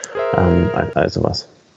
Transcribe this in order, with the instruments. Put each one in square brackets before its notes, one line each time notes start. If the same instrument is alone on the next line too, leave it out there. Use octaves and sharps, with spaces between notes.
[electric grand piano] G#4 C5 E5 [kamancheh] A#4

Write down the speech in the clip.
ähm, also was.